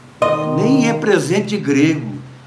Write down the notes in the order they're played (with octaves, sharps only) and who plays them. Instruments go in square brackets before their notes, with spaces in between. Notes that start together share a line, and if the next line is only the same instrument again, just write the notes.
[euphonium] D#3 [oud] D#5 [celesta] C6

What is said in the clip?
é, nem é presente de grego.